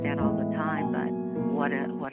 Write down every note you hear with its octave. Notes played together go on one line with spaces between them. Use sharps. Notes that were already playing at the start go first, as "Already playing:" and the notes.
Already playing: A2 E3 G#3 B3
A2 E3 G#3 B3
G5
B2 F#3 A#3 G#5
B2 F#3 A#3